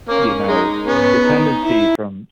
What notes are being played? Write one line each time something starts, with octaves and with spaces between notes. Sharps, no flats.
A#3 C#4
G#3 D#4
B3 C#4
D#4
E4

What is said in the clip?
you know Whoa. the tendency from